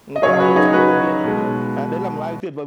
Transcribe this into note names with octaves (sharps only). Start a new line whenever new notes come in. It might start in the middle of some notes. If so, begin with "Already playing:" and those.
D#5
C#3 F#3 G#4 C#5
F#4 B4
D#4 G#4
F#4 B4
B2 G#3